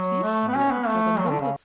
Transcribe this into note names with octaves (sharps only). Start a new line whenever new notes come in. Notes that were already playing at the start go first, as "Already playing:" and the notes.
Already playing: F#3
A3
B3
C#4
B3
A3
F#3
D3
C#3